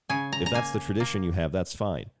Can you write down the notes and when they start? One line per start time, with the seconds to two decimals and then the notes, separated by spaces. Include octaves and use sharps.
0.10 C#3 G#5
0.32 A#5
0.46 A#5
0.54 A#3 G#5
1.00 A#3